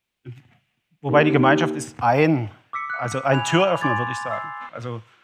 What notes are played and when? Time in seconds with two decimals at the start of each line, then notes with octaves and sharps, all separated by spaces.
1.09 D#2
2.73 D6 E6 B6 C#7
2.90 F#6 C#7
3.32 G#5 B5 F#6 G#6 F7
3.48 B5
3.81 G#5 C6 D6 G#6 A6
4.31 E6 C7